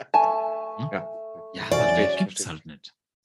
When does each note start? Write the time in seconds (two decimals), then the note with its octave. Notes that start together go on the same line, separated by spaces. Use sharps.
0.14 A3 G#5 A5
1.71 A3 C#4 F#4 D5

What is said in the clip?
Hm? Ja, Ja, aber mehr gibt es halt nicht.